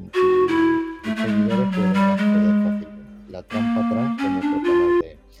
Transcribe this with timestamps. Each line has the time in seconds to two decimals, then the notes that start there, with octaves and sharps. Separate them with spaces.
0.14 F#4
0.48 E4
1.04 A3
1.17 A3
1.27 G#3
1.49 G3
1.72 F#3
1.94 G3
2.17 G#3
3.51 A#3
4.18 C#4
4.41 D4
4.64 F4